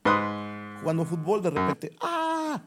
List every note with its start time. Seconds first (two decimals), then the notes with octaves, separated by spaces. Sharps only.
0.05 G#2 B4 C6 D#6 F#6
1.56 F#2